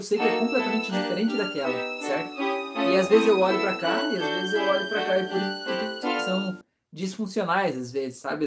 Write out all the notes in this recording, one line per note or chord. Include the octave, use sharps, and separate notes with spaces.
A#3 D#4 F#4 A4 E6
B3 E4 A4
A#3 D4 G4 F#6
D4 G4 F6
B3 D#4 G4 E6
D4 F#4 A4
C#4 E4 G4 D#6
A3 C#4 F4 A4 D#6
A3 C4 E4 D#6
B3 E4 A4 E6
C#4 E4 A4 F#6
D4 F#4 A4 G6
C#4 E4 G#4
A3 D4 F#4 A4
D4 G4 F#6
A3 C4 E4 G4
B3 D4 F4 A4 F6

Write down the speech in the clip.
sei que é completamente diferente daquela, certo? E às vezes eu olho para cá e às vezes eu olho para cá e por isso são disfuncionais às vezes, sabe?